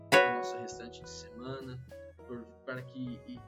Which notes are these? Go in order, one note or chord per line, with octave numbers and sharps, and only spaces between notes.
F#4 B4 C#5